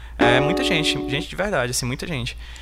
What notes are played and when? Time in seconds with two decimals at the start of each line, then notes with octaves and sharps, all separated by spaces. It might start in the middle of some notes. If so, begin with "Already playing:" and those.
0.21 D4 F#4 G#4